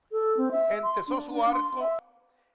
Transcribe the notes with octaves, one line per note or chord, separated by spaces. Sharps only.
A4
C4
E5
C6
D4
D4
C6
E5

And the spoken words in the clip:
entesó su arco